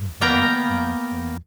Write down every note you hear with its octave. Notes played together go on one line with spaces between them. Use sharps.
A#3 B3 F5 G5 A#5